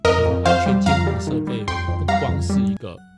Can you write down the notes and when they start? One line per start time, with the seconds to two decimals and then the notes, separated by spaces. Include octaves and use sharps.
0.05 F2 A#4 D#5
0.25 F2
0.46 F2 C5 F5
0.66 G3
0.86 F2 F5 A#5
1.07 G3
1.27 D#3
1.47 G3
1.68 F2 G5 C6
1.88 F2
2.08 G3 F5 A#5
2.29 F2
2.50 G3